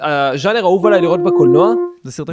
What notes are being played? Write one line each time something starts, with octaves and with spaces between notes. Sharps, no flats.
F4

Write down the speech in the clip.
הז'אנר האהוב עליי לראות בקולנוע, זה סרטי